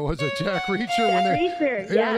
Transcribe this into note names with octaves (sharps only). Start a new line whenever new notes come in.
C#5
F#5
F5